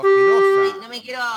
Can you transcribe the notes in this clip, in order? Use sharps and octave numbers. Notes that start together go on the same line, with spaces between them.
G4